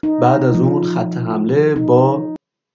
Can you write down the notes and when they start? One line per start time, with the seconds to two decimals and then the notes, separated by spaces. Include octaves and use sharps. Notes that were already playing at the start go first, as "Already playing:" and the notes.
0.03 D#4
0.54 F3
1.76 D#4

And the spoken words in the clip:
بعد از اون خط حمله با